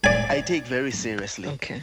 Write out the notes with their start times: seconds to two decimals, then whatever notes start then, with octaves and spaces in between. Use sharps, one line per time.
0.04 D5 G#5